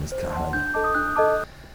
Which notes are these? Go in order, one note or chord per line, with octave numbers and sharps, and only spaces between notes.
C5
F#5 A5 C6
D4 G6
A4 D#5 A5 D6
D#6
D4 F#6
A4 D#5 A5 D6